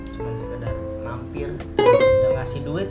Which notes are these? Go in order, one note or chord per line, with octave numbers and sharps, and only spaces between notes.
G#4
B4
C#5
C5